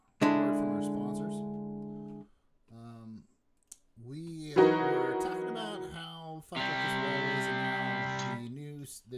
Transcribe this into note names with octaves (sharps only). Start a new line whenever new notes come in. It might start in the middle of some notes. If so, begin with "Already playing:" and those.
D3 G#3 D4 E4
E3 F#3 D#4 F#4 A#4
C3 G3